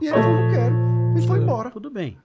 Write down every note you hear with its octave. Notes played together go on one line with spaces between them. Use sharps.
A#2 F3 A3 C#5 D#5